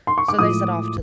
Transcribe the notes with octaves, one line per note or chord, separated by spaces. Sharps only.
C6
C#6
D6
A2 F3 G#3 D#6